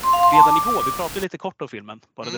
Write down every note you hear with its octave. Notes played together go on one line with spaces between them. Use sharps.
C6
F5
C6
A5
D6